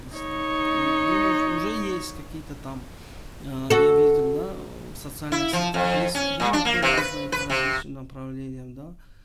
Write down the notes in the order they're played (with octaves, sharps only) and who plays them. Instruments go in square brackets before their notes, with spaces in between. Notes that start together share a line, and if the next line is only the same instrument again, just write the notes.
[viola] D#4 C#5
[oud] F#4 A4
[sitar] E4
F3
F2
C#4
A#2
D4
A#3
C3
B4
B4
C3